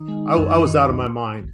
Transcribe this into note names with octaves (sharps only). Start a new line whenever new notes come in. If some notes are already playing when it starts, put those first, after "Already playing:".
Already playing: D#3 D#4
G#3
F#2
D#3